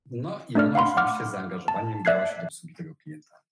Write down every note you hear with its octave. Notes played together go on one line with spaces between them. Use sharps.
A3 D4 D5 F6
F5 F#5 B5 C6
F#5 D6 F6
A5
D5 E5 F#6 G#6 C7